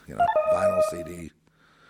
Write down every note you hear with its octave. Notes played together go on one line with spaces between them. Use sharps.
F5
A5
D#5